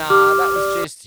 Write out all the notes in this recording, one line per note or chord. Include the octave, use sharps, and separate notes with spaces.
G4 D6 F6
D5